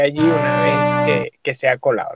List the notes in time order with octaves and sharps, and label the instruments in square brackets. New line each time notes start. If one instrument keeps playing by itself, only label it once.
[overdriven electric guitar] B1 [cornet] D4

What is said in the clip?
allí una vez que, que se ha colado.